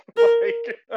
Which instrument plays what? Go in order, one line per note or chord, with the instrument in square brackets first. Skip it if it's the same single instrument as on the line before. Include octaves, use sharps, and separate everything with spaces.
[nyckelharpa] A#4